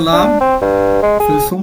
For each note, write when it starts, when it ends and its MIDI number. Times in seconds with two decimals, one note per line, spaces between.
0.13 0.38 62
0.41 0.56 60
0.62 1.02 43
1.03 1.17 56
1.20 1.46 68